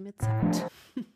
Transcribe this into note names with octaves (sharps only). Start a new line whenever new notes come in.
A2
F3 A3 D4